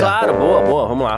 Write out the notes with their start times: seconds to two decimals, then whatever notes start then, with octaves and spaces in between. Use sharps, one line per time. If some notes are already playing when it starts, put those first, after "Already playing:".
0.21 G#2
0.29 G2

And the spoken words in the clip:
Claro, boa, boa, vamos lá.